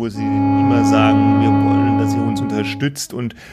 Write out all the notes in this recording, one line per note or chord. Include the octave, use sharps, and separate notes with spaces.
G#2 C#4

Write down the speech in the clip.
wo sie immer sagen, wir wollen, dass ihr uns unterstützt und